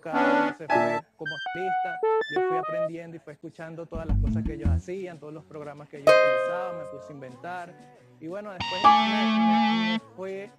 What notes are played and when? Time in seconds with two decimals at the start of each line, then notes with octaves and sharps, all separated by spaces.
0.13 B3 C#4 D4
0.70 A#2 D4 E5 G#5 A5
1.26 G6
1.46 F#5
2.03 A4
2.21 A6
2.36 F#4
2.63 D#5
3.95 F#2
4.09 G1
4.27 A2
4.45 E4
4.65 E2
6.07 C5 D#5
8.60 G2 A#5
8.84 A3 G#5 D6